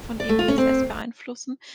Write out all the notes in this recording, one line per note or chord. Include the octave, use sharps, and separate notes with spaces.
D5
A3
F4
C#4
C4